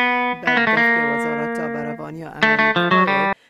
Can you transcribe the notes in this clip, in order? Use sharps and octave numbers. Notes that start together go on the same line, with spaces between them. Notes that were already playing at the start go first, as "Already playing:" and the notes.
Already playing: B3
B3
A#3
A3
A#3
A3
A3
F3
F#3
G3